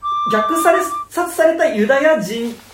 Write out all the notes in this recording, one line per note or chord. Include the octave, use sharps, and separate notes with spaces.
D6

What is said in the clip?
逆され殺されたユダヤ人っ